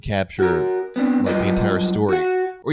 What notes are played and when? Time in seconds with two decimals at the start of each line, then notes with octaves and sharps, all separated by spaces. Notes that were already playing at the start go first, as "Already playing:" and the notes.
0.39 F#4 A#4
0.96 B3 C4 D4
1.26 F#2 G3 F4 A#4 B4 D#5
2.09 F#4 F#5